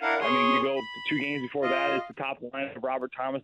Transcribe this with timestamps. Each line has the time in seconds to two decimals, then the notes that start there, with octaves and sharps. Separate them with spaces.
0.01 D4 E4 A#4 F5 F#5
0.21 G#4 C#5 C6 D#6
0.76 B5
1.62 F4 D#5